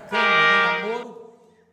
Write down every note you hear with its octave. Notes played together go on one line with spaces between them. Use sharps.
G#3 G4 A#4